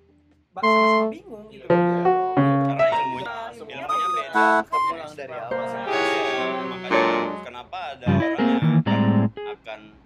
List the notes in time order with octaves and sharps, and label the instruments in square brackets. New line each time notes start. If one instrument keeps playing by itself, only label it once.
[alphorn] A3 [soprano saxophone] C6
[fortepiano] F3
F#4
C#3
E5
A#5
[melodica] D#6
A3 E4 F#5
C6
[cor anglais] A#3 [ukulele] C5
[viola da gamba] D#4 E4 C#5 [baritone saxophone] G4 [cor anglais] G#4
[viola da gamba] F#3 [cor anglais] C4
[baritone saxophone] A#2 [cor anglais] G#3 [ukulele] D4 A4 C#5
[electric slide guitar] G2 C#3 F3 G3
E4 D#5
A3 A#3 C4 G#4 A#4
D#3 E3 A#3
A2 G3 G#3 C4 D5 A#5
G#4